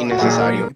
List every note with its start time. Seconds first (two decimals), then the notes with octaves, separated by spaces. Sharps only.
0.11 F#4
0.21 A#2 F#3 A#3 G#4
0.39 A#4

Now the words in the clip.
Innecesario.